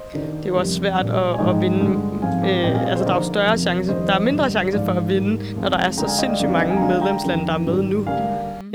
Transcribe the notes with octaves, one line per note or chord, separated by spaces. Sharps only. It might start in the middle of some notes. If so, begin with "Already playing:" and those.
Already playing: C5 D#5
D#3 A#3 D4
F2 C3 G3
A#2 G3 D4
G#5
G#2 F3 G#3 D#4 D#5 G5
G2 D3 G#3
G#2 F3 C4 F5 G#5
G4 A#4
A#2 G3 C4 D#5 G5
F5 G#5
G#4 C5
G#4 C5
D#5
D3 F3 A#3 D#4 A#4 D5
F2 C3 F3 A#3
F2 D#3 G3 C5 D#5
G2 D3 G3 D4
G#2 F3 G#3 D5 F5
G#2 G3 A#3
F2 C3 F3 G#3 D#4
D3 G#3 D4 G5 A#5
F5 G#5
D#5 G5
D5 F5
F2 D3 G3 C4 D#4 A#4 D5
D5 F5
D#5 G5
F5 G#5
A#5
D3 G#3 D4 F5 G#5
G5 A#5
F2 D#3 A#3 D#4
G#2 D#3 G3
D3 G3 A#3 D4 F5 G#5